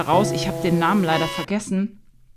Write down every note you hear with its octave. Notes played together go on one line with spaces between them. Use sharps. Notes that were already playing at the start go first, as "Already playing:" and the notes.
C#3 E3 F4 E5
C#5 B5